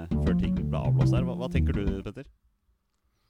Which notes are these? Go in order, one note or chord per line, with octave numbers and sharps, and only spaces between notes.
D2
F3
F#3
D2
C3
C2
F3
D#2
D3
D4